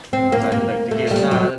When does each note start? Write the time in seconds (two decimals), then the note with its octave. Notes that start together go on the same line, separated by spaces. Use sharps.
0.13 C4
0.32 A#3
0.52 A#3
0.91 A3
1.11 G3
1.31 F#3